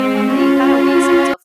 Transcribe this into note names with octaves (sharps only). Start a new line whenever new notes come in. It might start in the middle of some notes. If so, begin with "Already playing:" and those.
Already playing: G#3 C4
C#4 F4